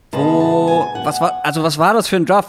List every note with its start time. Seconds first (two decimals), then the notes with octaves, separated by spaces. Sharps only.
0.13 C#3 G#3 B3 A5
0.40 A5
0.67 G#5
0.95 F#5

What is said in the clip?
Wo, was war, also was war das für ein Draft?